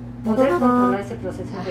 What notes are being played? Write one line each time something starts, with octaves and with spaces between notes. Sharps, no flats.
A3
C4
F4
B3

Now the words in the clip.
poder controlar ese proceso Ajá.